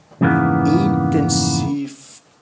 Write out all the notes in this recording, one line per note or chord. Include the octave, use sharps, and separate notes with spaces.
F2 G#2 C#3 E3 A#3 B3